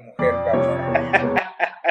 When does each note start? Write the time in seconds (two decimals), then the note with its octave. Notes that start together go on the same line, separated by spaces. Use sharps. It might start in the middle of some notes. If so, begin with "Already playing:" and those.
0.19 F2 D5
0.53 C3 F3 C#5
0.87 E2
1.21 B2 G#3 B3